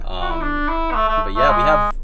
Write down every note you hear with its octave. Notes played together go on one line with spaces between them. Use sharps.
F#4
E4
D4
E4
B3
A3
A3
A3
G#3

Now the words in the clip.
Um, but yeah, we have